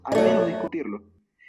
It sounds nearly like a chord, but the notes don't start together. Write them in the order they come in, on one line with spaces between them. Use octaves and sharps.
G#3 A3 F#3